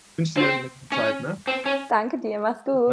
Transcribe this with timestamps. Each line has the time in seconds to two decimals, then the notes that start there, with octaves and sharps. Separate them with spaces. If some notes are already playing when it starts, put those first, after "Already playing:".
0.37 C4
0.92 C#4
1.47 C4
1.66 C#4